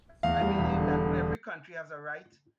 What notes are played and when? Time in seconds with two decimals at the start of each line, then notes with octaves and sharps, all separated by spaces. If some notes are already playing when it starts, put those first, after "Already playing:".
0.23 E2 F5
0.41 G3
0.59 E1
0.77 D3